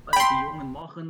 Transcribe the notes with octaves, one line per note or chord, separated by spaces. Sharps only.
G5 B5 C6